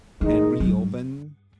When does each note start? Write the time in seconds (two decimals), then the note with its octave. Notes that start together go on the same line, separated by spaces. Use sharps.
0.21 D#3 E3 G#3 D#4
0.60 F#3